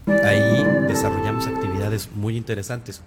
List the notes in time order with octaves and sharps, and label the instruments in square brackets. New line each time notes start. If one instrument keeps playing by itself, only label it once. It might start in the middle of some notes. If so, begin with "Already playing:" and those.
[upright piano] E3 G3 [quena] D5
[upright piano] A2 C3
E3
D3
C3 E3
[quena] A#4
A4